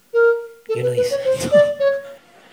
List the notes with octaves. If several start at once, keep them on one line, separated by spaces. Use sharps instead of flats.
A#4
A4
B4
B4
C#5
C5
D5
C#5